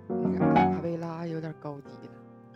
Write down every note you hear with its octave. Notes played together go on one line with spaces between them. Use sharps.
F#3 A#3
F#2
D#3 F#3 A#3 C#4
F#2 F#5 G#5